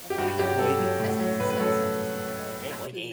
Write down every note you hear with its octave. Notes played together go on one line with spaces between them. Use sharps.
G4
G2 F#4
F#3 G4
G2 A4
F#3
A2
F#3
A2 B4
B4
F#3 A4